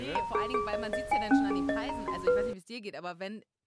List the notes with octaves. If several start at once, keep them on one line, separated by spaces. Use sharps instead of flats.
A#5
G#4
G#4
D#5
D#5
G#5
C#4
G#4
D#5
A#5
F#4
B4